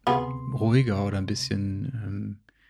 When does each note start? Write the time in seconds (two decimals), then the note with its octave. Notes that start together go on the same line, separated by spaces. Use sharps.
0.07 D2 C3 B3 G#4 C6